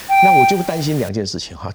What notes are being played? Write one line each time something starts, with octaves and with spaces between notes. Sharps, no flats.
G5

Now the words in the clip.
那我就会担心两件事情哈。